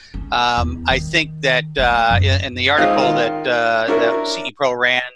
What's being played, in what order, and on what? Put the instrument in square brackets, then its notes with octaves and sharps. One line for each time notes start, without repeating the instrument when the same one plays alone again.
[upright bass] C#4
E2
D#3
A3
F#2
[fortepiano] G#3 C4 C#4 D#4 F4
D#3 F4
C#4 D4 E4 F#4 A#4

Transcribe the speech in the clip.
Um, I think that uh, in, in, the article that uh, that CE Pro ran,